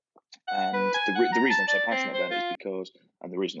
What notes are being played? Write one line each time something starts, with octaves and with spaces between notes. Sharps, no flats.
F#5
B4
G#5
F#5
A#5
A5
D5
C4
C5
F4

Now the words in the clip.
And the re- the reason I'm so passionate about it is because, and the reason